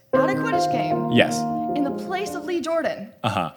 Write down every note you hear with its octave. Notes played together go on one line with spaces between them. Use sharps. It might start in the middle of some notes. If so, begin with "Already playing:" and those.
D#3 C4 C5
D#3
D#3 F4 F5
D#3
A#3 F4 F5
D#3
A#3
D#4
F3
G#3
F3
D4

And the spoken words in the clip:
at a Quidditch game, Yes. in the place of Lee Jordan, Uh huh.